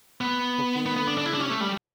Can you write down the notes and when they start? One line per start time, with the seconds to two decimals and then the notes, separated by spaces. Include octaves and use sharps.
0.21 B3
0.86 B3
0.96 B3
1.07 D4
1.18 D4
1.25 E4
1.34 D4
1.41 C#4
1.50 A3
1.60 G3